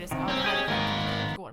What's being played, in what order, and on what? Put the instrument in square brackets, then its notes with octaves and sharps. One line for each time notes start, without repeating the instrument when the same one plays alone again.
[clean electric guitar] C3 D#3
[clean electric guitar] A#3 C4 [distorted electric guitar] C#4
[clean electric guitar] G4 G#4 D#5
[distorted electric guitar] G#2 A#4 [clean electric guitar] D#3 A#3 B3